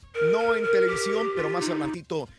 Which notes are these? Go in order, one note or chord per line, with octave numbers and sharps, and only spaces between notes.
A#4
A#4
A#4
G4
G4
F4
D#4